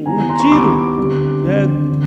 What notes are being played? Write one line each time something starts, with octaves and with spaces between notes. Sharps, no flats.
D#3 G3 B3 E4 G#5 A#5
A#5 C6
B5 C#6
D#3 G3 B3 E4 C6 D6
D3 G3 C4
D3 G3 C4
D3